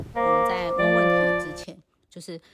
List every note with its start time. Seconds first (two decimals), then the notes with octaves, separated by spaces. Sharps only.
0.16 A#3 C5 D6
0.79 F3 D5